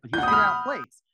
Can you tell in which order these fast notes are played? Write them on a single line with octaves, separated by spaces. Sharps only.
G6 F#5 D#6 B5 F6